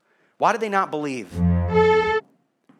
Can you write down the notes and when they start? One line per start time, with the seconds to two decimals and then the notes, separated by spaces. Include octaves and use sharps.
1.33 F2
1.73 A4